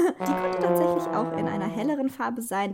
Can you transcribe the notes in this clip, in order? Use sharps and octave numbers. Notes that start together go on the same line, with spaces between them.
F#3
F3
E3
E3